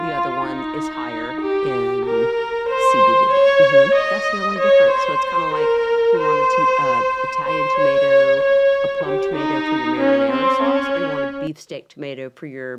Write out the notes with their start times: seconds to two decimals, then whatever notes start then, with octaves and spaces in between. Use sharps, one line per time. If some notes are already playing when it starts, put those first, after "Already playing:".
Already playing: F4
0.46 D#4
1.41 G4
2.06 A#4
2.69 C5
3.31 C#5
3.95 D#5
4.59 C#5
4.91 C5
5.54 A#4
6.18 C5
7.45 C5
7.77 C#5
8.40 C#5
9.03 G4
9.36 D#4
9.99 C#4
10.31 C4
10.62 C#4